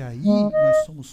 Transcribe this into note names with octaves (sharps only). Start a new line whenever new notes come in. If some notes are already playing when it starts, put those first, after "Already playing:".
G#3
D#5